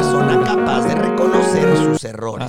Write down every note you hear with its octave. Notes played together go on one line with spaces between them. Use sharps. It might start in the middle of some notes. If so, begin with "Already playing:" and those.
Already playing: A#3 F#4
G#3
A#3
G#3
F#3
G#3
F#4
F#3 G#4
A#4
D#3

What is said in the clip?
persona capaz de reconocer sus errores.